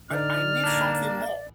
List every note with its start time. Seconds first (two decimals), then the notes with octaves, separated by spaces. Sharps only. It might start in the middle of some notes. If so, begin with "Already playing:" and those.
0.11 D3 D#4 D5 F6
0.64 A#3 D4